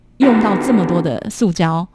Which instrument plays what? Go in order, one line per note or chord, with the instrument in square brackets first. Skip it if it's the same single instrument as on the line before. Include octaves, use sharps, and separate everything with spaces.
[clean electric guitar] D3 D#3 B3 F#4 G4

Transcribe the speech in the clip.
用到这么多的塑胶？